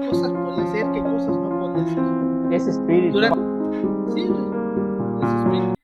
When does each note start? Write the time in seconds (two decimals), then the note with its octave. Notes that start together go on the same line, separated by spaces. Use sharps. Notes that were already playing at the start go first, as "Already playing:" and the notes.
Already playing: C#4
0.12 F3
0.35 F4
0.58 F3
0.82 C#4
1.05 C#4
1.29 F3
1.51 F4
1.75 E3
1.97 C4
2.22 C4
2.44 C4
2.68 G#3
2.91 G#3
3.14 C4
3.37 G#3
3.60 D#4
3.84 G3
4.07 A#3
4.30 G3
4.52 A#3
4.77 G3
4.99 A#2
5.22 A#2
5.46 F#3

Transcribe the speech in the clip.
cosas podía hacer, qué cosas no podía hacer. Es espíritu. Sí, güey. Es espíritu.